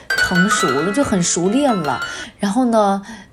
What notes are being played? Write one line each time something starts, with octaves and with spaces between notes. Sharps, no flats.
A3 G6
F#6
A3 F#6
D#6
C#4 E6
F6
C#4
A3
A3
F4
F4 E6
F6
D4
F#6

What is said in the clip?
成熟了，就很熟练了。然后呢，